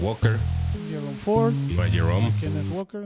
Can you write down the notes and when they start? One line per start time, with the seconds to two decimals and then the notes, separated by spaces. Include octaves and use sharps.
0.23 A2
0.39 E1
0.74 G#3
1.36 C#3
1.78 G#2
2.46 G2